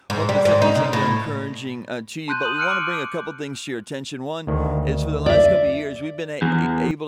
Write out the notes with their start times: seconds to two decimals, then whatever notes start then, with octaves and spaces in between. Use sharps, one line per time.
0.10 G#2
0.29 G3
0.45 G#2
0.62 D#4
0.75 C#3
0.93 A2
2.28 A5 C6 F#6 G6 D#7
2.43 D#6 D#7 F#7
2.58 F6 F#6 C#7 D7
2.71 D6
4.47 D2 D#3
5.26 D5 E5
6.42 E2